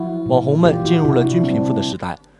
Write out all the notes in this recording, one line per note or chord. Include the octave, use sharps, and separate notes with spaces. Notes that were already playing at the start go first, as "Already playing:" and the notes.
Already playing: F3 E4 F#4
A#2
E3 F4 G4
E4 F#4
C3 E4 F#4
D4 E4
G3 C4 D4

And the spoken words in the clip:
网红们进入了均贫富的时代。